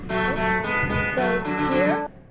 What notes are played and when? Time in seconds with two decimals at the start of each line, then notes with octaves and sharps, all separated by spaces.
0.09 F#3 A3
0.36 F#3 A3
0.64 G#3 B3
0.90 G#3 B3
1.17 F#3 A3
1.45 D3 F#3
1.57 D3 F#3
1.71 D3 F#3
1.85 D3